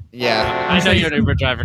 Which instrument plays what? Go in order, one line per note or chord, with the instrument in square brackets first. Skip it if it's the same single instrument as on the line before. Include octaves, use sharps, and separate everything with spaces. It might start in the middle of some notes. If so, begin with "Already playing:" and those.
[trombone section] C3 F3 A3 D4 F#4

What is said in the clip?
yeah, Um, I know you're an Uber driver.